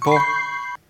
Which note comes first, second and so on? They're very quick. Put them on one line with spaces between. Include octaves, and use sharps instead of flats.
C#6 B5 C7 G6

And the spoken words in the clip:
på,